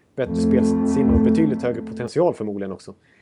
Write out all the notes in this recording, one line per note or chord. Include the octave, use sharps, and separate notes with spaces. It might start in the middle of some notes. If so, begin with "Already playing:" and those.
F2 A3